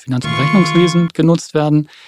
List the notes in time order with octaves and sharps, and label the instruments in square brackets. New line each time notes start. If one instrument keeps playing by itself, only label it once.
[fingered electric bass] D#3 A3 [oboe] F4 [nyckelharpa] C#6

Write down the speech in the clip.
Finanz- und Rechnungswesen genutzt werden,